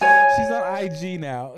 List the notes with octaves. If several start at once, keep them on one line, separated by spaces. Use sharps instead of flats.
C#5 G#5